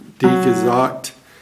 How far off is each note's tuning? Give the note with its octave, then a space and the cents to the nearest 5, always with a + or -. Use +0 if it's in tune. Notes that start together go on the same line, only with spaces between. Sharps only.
F#3 +0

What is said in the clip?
die gesagt,